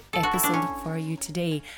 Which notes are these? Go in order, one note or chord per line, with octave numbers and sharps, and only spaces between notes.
A4
F#4
E4
D4
C#4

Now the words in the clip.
episode for you today.